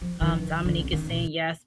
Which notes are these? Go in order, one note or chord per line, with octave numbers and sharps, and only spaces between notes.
F3
D#3
E3
D#2
D3
C2
D#3
B2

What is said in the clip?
Um, Dominique is saying yes.